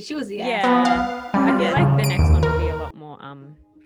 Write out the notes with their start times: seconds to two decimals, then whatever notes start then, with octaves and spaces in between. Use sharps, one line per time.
0.64 B3
0.85 F5
1.34 G3
1.48 F4
1.77 C#3
2.04 D7
2.19 D#2
2.43 A#4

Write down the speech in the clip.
She was the yeah. Asshole. I feel yeah. like the next one will be a lot more um